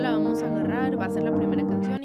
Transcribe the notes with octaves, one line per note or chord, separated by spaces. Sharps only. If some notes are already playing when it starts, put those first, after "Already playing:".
Already playing: D#3 G#3 C4
D#4
A#3
D#3
G2
G2
A#3
D#3
G2
G2
G3